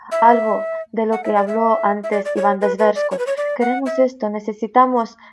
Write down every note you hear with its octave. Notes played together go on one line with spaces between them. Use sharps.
E5
F#5
E5
D5
E5
E5
D5
D5
C#5
B4
B4
D5
C#5
B4
C#5
D5
F#5
E5